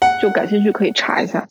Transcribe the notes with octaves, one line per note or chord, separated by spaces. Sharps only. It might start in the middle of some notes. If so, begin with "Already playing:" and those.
F#5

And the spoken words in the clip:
就感兴趣可以查一下。